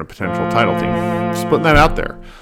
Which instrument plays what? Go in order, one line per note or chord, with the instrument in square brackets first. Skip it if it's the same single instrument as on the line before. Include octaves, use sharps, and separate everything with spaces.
[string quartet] A2 F3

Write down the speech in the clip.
a potential title team. Just putting that out there.